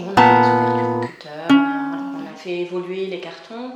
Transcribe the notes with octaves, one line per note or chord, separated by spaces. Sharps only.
A#2 B3 A5 A#5
C#4